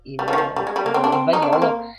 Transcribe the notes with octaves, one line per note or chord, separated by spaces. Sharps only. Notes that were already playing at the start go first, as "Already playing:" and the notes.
G3
F3
D#3
F3
G3
G#3
G3
A#3
C4
D4
C4
D#4
D4
C4
A#3